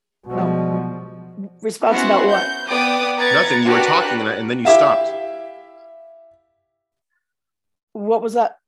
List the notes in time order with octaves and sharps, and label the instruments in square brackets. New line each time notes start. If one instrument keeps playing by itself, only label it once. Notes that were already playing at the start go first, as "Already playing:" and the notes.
[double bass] B2 F3 [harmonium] G3 G#3 F#4
[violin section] B3 C#4 E4 F#4 C5 F#5
G6
B3 D5 G5 D6 D#6
B4 A#5 G#6 A6 C#7
D4 F#4 G4 A#4 B4 F#6
[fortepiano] E4 G4 E5 F5